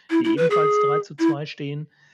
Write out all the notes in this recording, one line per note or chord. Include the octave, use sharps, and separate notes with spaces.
E4
E4
B4
G#4
E4